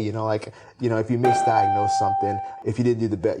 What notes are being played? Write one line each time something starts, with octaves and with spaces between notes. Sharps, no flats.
G5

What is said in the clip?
You know, like you know, if you misdiagnose something, if you didn't do the best,